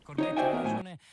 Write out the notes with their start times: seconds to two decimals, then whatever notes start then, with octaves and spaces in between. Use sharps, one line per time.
0.18 D#4 C#5 D#5
0.37 F#4 C5 D5 E5 G5 G#5
0.53 B3 A#4
0.64 A2 G#5